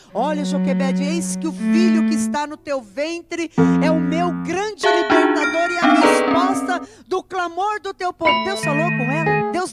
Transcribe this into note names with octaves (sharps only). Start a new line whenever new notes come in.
F#3
A3
F2
G#4 E5 F5 A5 F#6
D4 D#4 F4 F#4 G#4
F6 A#6 D7
B3 C4 D4 D#4 F5 G5
G#4 A4 B4 D5 D#5 A#5
C4 C#4
A3 E5 B5 C#7 F7
D#3
G#4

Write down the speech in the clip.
Olha, Joquebede, eis que o filho que está no teu ventre é o meu grande libertador e a resposta do clamor do teu povo. Deus falou com ela. Deus